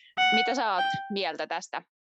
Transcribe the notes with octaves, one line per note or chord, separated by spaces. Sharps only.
F#5
G5